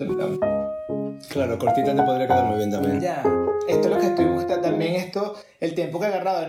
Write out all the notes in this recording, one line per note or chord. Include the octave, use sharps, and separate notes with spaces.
F#4
C#2 D#5
C#3 G#3
F#2
F5
C#3 G#3
F#5
F#2 F#5
C#3 G#3
F2 G#4
G#4
D#3 G#3 A#4
F4
F2 F4
F4
D#3 G#3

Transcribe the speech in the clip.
En plan, Claro, cortita te podría quedar muy bien también. Ya, esto es lo que estoy buscando, también esto, el tiempo que he agarrado de